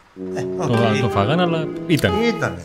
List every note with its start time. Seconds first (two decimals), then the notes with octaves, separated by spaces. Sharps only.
0.17 F#2
0.73 G#3 G4
1.12 A#1 G#3
1.71 E3
2.08 G#4